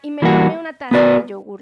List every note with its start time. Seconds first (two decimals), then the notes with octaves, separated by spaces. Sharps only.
0.22 E3 G3 A#3 D4 F#4
0.91 B3 F#4 B4 D5